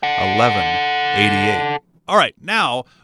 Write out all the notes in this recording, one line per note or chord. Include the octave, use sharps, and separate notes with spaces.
A4 F#5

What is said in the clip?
1188. All right, now